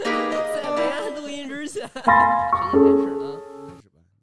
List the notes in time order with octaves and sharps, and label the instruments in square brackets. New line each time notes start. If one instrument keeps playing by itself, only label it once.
[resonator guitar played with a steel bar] A#3 D#4 G4 G#4 A#4 B4
D#5
D4
G3 D#4 E4
[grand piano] F5 G#5 B5 C6 A6 A#6
C#6
C#4 G#4 A4